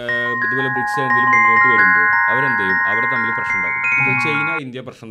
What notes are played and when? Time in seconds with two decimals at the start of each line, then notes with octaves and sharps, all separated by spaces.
0.08 C6 A#6
0.26 C6
0.42 F#6 G#6
0.59 G#5
0.76 G#5
0.94 C6
1.10 C6 A#6
1.27 C6
1.33 C7
1.45 C6
1.57 F6 A#6
1.78 F#6 G#6
1.95 F#6
2.13 A#5 A#6
2.29 A#5
2.47 C6 G#6
2.64 F6
2.70 A#6
2.81 C6
2.92 C7
2.99 C6
3.16 F6 A#6
3.32 A#5 A#6
3.49 F6 C7
3.66 F6 C#7
3.83 F6 D#7
3.92 C#7
3.98 G#5 D#7
4.18 C#6
4.35 F6